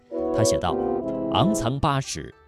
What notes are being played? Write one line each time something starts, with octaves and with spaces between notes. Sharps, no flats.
B3 E4 F#4 B4 C#5
D2 A#2 B3 C4 F4 G4
C3 E3 G#3 C4 E4